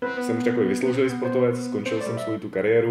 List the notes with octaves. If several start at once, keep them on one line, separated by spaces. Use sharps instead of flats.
C4 B4
B3
B3
C4
B3
C5
C4 C5
A3
D5
G3
E5